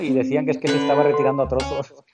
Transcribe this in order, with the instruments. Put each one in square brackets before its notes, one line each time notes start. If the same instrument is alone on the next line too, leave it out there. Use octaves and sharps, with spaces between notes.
[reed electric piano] C4
[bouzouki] D3 B4 [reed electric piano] C#4
[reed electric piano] C6
D2
[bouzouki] C#4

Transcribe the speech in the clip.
Y decían que es que se estaba retirando a trozos.